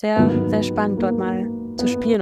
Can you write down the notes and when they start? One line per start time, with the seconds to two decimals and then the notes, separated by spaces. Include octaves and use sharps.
0.16 G#2 D#3 F#3 B3
0.97 A#3
1.79 B3